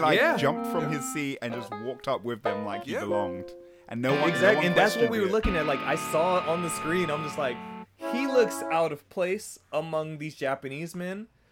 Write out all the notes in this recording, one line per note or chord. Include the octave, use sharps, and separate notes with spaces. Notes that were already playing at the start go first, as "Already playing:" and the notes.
A#3 D5
C4
F3 G3 B4
G#4
A#4 B4 D#5 F5 A5
F#3 F4
F4 C5
F3 B3 C4 D5
F#3 A3 C4 D#4 D#6
C#4 E4